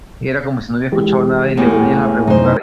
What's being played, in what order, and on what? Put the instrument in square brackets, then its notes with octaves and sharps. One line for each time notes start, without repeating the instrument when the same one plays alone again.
[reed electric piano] E3 G#3 G4
[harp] E2 A2
[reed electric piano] F#2 C3 [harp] D#4 C5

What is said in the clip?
era como si no hubiera escuchado nada y le volvían a preguntar